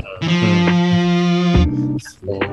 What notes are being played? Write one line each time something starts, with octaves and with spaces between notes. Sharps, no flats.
E3
F3